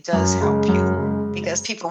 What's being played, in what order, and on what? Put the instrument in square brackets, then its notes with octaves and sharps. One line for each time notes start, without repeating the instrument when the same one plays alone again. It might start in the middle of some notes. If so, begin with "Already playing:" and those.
[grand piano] F#2
C#3 G#3
F#2
C#3 G#3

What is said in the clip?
does help you because people